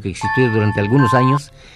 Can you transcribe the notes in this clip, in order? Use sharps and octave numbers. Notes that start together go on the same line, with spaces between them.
A5 C#6 A6
C6 G6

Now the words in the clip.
que existió durante algunos años